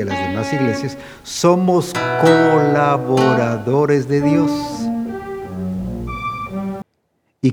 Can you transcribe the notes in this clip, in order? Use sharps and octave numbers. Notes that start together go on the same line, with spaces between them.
C#4
B2 E4
D#4 F#4 E5
A3 F#4
D4
A#3
G4
F#2
A#1
D6
G3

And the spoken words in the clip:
a las demás iglesias, somos colaboradores de Dios. ¿Y